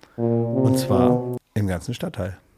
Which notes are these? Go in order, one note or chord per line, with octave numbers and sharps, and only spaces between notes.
A#2
C3
B2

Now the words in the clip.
Und zwar im ganzen Stadtteil.